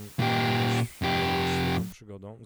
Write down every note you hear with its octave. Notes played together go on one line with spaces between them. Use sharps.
A#2 G4
F2 G4